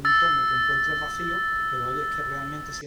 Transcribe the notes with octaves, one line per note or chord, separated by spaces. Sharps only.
E6 A6